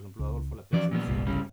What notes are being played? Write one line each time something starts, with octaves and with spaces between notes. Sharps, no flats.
C#2
E3 F3 C#4 F#4 B4 D5
A#2 G3 B3
G1 C2
C#3 G3 C#4